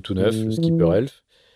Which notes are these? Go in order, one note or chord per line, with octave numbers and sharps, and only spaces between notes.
A2
E3